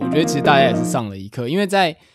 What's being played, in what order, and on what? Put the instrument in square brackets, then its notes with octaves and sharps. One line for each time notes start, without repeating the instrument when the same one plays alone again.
[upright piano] F3 C4
D#4
F3 A#3
A#3
F3 G#3
A#3
F3
D#4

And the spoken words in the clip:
我觉得其实大家也是上了一课，因为在